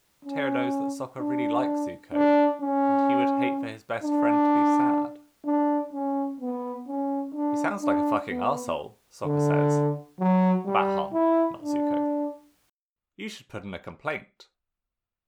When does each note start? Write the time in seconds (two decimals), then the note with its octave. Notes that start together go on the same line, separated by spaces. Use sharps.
0.25 C#4
1.19 D4
2.14 D4
2.61 C#4
4.03 D4
5.45 D4
5.93 C#4
6.40 B3
6.88 C#4
7.34 D4
7.82 D4
8.29 B3
9.25 D3
10.19 F#3
10.66 G3
11.13 E4
11.61 D4